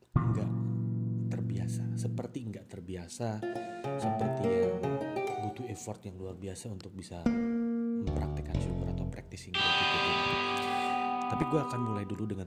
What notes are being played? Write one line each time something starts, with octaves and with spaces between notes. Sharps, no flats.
A#2 C#3 E3 F#3
F4
F4
C#3
A2
C3
A#3
F#3
C#3
D#4
G4
F#5
A#3
D2
F1
B3 G4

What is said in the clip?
nggak terbiasa? Seperti nggak terbiasa seperti yang butuh effort yang luar biasa untuk bisa mempraktekkan syukur atau practicing gratitude ini tapi gue akan mulai dulu dengan